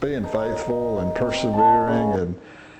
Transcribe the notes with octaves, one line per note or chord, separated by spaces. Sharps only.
D#4
C4
A5
C#3